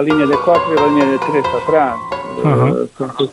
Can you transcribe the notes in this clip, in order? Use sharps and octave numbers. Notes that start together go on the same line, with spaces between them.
A#4 D6
B4 C#6
C#5 C6
C5 A#5
C5
B4
C5 B5
C6
C#6
C#5 B5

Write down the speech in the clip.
línea de 4 y la línea de 3 atrás. Entonces,